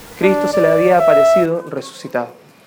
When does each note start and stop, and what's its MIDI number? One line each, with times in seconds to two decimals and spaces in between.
0.23 0.51 62
0.53 0.93 74
0.99 1.43 76